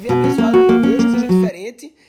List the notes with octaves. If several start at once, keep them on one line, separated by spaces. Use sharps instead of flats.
B2
C#4
A#3
F#4
A#3
C#4
A#3
B3
F#3